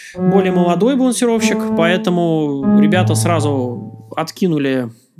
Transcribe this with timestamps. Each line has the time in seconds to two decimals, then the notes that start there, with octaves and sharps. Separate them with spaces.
0.17 F#3
1.39 A3
2.63 G#3
2.93 A2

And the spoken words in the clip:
более молодой балансировщик, поэтому ребята сразу откинули